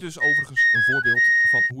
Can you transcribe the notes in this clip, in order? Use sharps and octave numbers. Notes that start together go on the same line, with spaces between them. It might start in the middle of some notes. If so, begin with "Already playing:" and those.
A#6
A#6
G#6
F#6
G#6
A#6